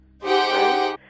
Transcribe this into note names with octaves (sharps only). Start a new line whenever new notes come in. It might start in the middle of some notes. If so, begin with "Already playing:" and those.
D#4 G4 G#4 C5 F#5 G5